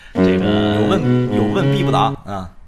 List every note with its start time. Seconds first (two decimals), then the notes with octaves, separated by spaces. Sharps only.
0.15 F#2
0.43 G#2
1.02 B2
1.30 G#2
1.60 C#3